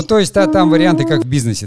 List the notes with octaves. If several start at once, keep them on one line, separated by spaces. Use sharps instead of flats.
D#4
D#4
D#4
E4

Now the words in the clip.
Ну то есть да, там варианты как в бизнесе.